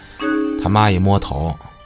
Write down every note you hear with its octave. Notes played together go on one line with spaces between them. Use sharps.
C#4 D#4 G#4 C#5 F#6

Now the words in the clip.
他妈一摸头，